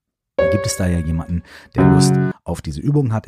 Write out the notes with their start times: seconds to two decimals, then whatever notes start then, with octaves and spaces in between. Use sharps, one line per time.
0.39 C#5
1.78 F#2 C#3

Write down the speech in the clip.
gibt es da ja jemanden, der Lust auf diese Übung hat.